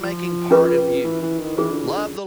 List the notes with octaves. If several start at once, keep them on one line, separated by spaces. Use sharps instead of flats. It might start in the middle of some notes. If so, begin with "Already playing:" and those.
Already playing: F3
C#4 F4 G#4 B4
E3
E3
D#3
E3 C#4 F4 G#4 C5
D3
C#3
D3